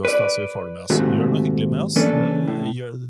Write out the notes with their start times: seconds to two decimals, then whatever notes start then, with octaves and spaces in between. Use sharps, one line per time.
0.05 B4 D5
0.90 D#2 G#2 C3 A3 F#4
1.96 E3 A#3 C#4 D4 A4 B4
2.48 A2